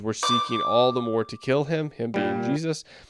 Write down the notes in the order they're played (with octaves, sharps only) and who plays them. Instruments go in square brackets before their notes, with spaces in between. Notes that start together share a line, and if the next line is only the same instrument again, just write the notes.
[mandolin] D6
[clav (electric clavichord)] A#2 G3